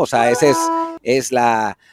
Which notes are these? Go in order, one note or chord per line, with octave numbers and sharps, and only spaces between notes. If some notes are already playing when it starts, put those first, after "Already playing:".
G4
F#5
B4
G#5
E4